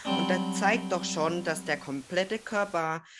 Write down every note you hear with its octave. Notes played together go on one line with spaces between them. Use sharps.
F#3 G3 C4 D4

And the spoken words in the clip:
Und das zeigt doch schon, dass der komplette Körper